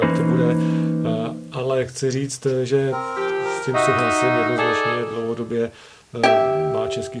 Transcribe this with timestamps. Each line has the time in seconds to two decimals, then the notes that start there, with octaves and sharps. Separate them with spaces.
0.02 E3 A#3 C#4 D#4 B4 C5
2.92 C4 A#4
3.16 F3 G4
3.45 A#4
3.74 D#4 F#4 D#5 E5
4.58 G#4 A4 D5
6.23 G4 E5